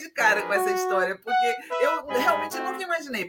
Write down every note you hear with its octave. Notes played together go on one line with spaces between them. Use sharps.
F3 F#3 D4 G#4 A#4 B4
F#4
F#5
B4 E5
G#2 G3 D#5 G#5 B5
A3 C4 F#4